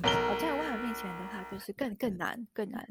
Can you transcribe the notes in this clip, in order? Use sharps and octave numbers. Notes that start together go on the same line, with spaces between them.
B1 A#4 G7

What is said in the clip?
哦，在外人面前的话，就是更更难，更难。